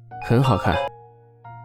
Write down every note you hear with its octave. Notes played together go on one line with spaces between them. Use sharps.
G#5
C5 G#5 A#5 D6 E6
C5 C#5 F5 G#5 A#5 B5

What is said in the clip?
很好看。